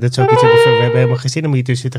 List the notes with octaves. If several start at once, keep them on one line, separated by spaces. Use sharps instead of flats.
G4
A4
B4
A#4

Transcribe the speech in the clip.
Dat ze ook iets hebben van, we hebben helemaal geen zin om hier tussen te